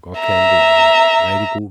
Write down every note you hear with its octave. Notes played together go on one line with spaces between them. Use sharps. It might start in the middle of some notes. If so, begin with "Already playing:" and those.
E5 A#5